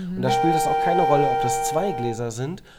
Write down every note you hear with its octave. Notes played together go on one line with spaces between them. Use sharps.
A#4 G5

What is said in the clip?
und da spielt es auch keine Rolle, ob das zwei Gläser sind